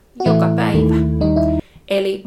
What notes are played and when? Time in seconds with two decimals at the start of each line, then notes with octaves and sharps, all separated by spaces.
0.20 F#4
0.26 A2 E3 A3 E4
0.74 D#2 D#3 A3
1.21 D#2 D#3 G3 D#4
1.36 E4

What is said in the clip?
joka päivä. Eli